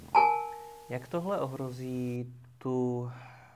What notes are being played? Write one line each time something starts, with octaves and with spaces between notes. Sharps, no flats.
A#4 G#5 A5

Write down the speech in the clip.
No. Jak tohle ohrozí tu,